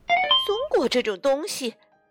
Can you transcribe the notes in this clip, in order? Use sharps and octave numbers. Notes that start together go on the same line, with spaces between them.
F5
F#5
D5
C6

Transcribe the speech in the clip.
松果这种东西